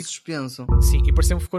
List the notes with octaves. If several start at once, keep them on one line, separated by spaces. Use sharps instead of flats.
A#1 D#2